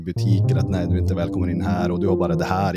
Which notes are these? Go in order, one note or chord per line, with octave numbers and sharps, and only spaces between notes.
A#2
G#2
C3
G2
G2
F2
G2
G2
F2
G2
G#2
F3
F3
D#3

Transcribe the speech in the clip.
butiker att nej, du är inte välkommen in här och du har bara det här